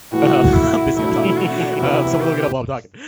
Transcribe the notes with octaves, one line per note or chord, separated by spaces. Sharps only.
A2 E3 A3 F#4
E4
E2 B2 A3 D4 E4
F#4
E2 C3 E3 B3 E4
G4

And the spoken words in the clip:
Uh, I'm busy. I'm talking. um, someone look it up while I'm talking.